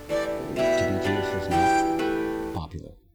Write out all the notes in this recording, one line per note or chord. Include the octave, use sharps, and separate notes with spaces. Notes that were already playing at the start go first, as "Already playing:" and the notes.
Already playing: D4 A4
E3 A3 E4 G4 D5
B2 G3 E4 G4 E5
G3 D4 B4 D5
E3 G3 E4 G4 G5
A3 G4 B4